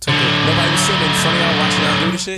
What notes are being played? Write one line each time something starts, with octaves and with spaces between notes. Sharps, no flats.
D3 F#3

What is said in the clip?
Took it. Nobody Blah, was blah, sitting in front of y'all watching blah. y'all do the shit.